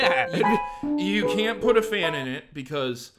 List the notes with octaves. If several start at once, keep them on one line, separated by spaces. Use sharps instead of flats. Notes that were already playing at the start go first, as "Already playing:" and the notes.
C5
G#5 B5
D4
G#4 B4
A4
E5 B5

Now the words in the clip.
Yeah, You, be- you can't put a fan in it because